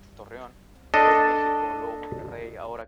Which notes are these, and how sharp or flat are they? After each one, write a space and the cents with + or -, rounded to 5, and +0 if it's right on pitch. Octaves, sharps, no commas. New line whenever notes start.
D4 +0 A4 +0 D#5 +0